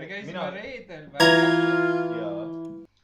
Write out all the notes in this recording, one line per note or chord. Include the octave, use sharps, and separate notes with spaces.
E3 F4 A#5 G#6